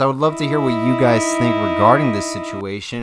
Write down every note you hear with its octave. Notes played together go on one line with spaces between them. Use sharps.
D#4 E4